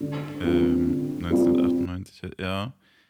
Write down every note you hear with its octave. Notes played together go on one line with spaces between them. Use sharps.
D3
G3 C4 F4
D3
G3 C4 F4